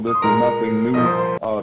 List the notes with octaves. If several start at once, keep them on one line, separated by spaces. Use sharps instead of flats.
D#6
C6
A#2 G#3 A#4 A#5
C2 A#2 F3 A#3 D#5 D#6
C5 C6
C5 C6